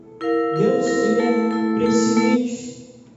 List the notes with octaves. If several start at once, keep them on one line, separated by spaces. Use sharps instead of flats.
E4 A#4 F5
E4 A#4 F5
E4 A#4 F5
A3 E4 A4
A3 E4 A4
A3 E4 A4
A3 E4 A4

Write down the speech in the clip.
Deus ele é presciente.